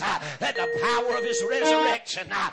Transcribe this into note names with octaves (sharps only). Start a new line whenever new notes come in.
A#4
A#4
D#4